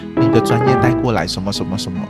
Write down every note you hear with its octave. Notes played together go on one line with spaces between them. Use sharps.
C#3 E4
G4
E3 G3
G#4
G#4
A#2 G4
E4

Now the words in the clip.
你的专业带过来，什么什么什么。